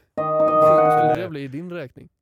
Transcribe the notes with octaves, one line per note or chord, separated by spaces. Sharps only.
D#3 D#5
D#4
D#5
D#3
F#5
D#4